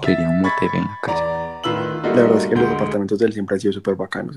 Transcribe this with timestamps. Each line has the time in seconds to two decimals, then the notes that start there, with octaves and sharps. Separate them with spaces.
0.05 E5 A6 B6
0.44 B5 C#6 G#6 A6 B6
1.08 E2 D5 A#5
1.64 A2 D#3 F4 B4 E6 F#7
2.04 G3 A3 A#3 D#4 F4 F#4
2.55 D2 G#3 G6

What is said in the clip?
Quería un motel en la casa. La verdad es que los apartamentos de él siempre han sido súper bacanos.